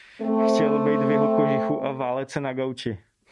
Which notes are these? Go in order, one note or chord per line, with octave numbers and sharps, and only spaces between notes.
A3 C4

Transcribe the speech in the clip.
chtěl být v jeho kožichu a válet se na gauči.